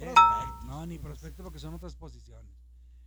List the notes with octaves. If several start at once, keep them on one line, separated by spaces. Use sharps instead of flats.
A#5 E6